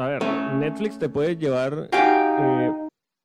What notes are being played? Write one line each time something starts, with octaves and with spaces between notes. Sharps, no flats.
A3 C#4
D#4 F#4 G4 F5 G5 G#5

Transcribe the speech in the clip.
A ver, Netflix te puede llevar eh,